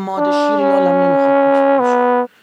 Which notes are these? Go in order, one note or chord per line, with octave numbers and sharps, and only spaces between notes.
D4
C#4
B3